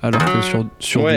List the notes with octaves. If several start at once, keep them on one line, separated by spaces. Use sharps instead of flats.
G#2
E2
F#3